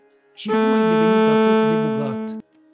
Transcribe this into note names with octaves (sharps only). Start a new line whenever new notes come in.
A3